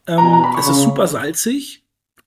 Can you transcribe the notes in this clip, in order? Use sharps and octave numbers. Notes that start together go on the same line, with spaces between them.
A#5
B2 G#5
A#5
B5
C#6
C#3